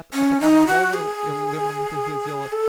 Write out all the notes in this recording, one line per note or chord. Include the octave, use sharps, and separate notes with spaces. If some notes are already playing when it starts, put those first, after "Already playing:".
C#4
D#4
F#4
G#4
A4